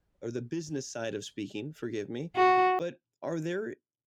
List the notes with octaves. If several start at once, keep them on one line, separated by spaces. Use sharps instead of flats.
F#4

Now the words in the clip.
or the business side of speaking, forgive me. But are there